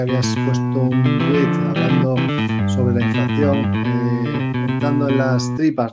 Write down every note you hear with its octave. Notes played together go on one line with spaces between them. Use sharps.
B2
A2
B2
C3
D3
C3 E3
D3 F3
E3 G3
D3 F3
C3 E3
D3
A2
A2
G2
A2
B2
A2
G2
A2
G2
A2
B2
D3
B2
C3
B2
C3
B2
B2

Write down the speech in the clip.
habías puesto un tweet hablando sobre la inflación, eh, entrando en las tripas